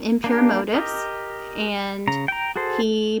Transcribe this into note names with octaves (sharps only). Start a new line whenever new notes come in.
A#3 D4 G4
G4 A#4 D#5
C#3 A#5
G5 A#5
F#4 G#4 A4 C5